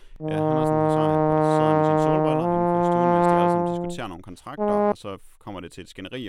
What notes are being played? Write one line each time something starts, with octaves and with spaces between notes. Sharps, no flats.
D#3
F3
G#3